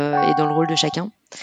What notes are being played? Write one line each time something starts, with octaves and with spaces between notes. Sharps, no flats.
F#5 G5 C#6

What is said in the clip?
et dans le rôle de chacun,